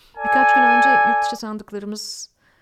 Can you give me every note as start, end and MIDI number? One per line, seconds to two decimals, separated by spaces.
0.17 1.31 69
0.17 1.31 74
0.17 1.31 80